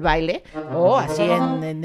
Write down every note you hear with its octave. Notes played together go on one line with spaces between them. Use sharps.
D#3
C3
C3
C3
D#3
G#3
A#3
C4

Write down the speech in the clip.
baile o así en, en